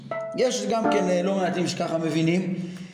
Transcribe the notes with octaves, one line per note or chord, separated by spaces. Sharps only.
E5
D4 F#4 A4 F5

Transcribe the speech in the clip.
יש גם כן אה, לא מעטים שככה מבינים